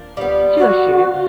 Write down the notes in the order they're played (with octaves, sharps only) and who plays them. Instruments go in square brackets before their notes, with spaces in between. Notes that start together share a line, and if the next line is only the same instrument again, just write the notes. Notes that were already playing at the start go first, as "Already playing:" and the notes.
[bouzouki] G3 B3
[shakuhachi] F#4